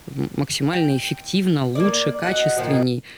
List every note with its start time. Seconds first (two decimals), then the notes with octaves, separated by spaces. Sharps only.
0.73 G5
1.75 A#3 D5
2.23 F#4 D#5 F#5
2.57 A#2 D#3 F3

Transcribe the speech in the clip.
максимально эффективно, лучше, качественней,